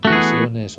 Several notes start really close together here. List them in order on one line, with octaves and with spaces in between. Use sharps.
A3 F#4 E3 G#4 B3